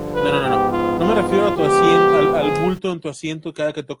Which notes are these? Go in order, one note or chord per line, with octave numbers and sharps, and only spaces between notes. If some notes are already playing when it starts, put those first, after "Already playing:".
Already playing: G2 D3 F3
B4
G#2 F3 B3 G4
F4
F4
F4
D3 F3 G#3 B3 G4
G#4